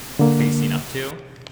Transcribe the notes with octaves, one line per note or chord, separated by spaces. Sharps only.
D3 A#3